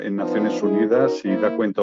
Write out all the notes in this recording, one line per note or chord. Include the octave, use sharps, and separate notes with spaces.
F3 B3 D4 D#4 B4 C5
G#3 E4 G#4
C#4 D#4 F#4 A#4
A#3 E4 C5